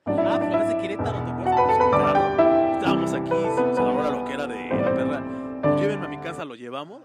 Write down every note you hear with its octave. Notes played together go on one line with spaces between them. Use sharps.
A1 A2 F#3 D4 D5
E4 E5
D4 D5
D4 D5
E4 E5
E1 E2 B2
F#4 F#5
A5
B4 B5
A4 A5
B4 B5
D2 D3 G3 D5 D6
D5 D6
G4 G5
E4 E5
C2 C3 E3 G3
B4
A4
B3 B4
B1 B2 G3 B3 B4
B1 A2 E3 G3 C5
D5
C4 C5
D2 D3 G3 D4 D5